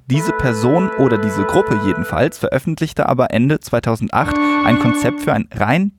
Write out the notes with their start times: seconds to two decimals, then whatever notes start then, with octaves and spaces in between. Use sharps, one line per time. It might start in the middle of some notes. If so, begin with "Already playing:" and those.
0.13 A3 E4 B4
4.25 D4 C#6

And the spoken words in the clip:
Diese Person oder diese Gruppe jedenfalls veröffentlichte aber Ende 2008 ein Konzept für ein rein